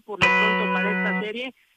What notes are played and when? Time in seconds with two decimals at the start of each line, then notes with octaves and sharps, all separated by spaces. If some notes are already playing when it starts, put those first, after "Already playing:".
0.22 F#3 B4